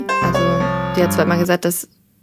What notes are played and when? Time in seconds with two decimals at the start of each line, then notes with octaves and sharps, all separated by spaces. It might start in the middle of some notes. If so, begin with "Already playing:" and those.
Already playing: G3
0.09 C5
0.22 C2
0.34 C#5
0.60 F3
1.00 G2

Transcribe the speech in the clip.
Mhm. Also sie hat zwar immer gesagt, dass